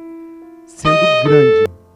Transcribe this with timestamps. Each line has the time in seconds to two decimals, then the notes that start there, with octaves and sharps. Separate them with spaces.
0.85 D#5
1.28 A4